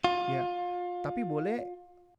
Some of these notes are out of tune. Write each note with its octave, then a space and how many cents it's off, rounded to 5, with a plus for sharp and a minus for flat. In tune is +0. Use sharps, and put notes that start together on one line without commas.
F4 +25